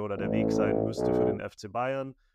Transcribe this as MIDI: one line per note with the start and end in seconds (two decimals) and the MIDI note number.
0.17 0.89 33
0.97 1.30 35